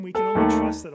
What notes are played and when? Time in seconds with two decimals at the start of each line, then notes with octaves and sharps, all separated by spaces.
0.15 A4
0.35 D#2 D#3 A3